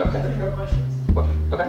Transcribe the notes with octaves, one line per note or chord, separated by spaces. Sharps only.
F#1
C3
D#2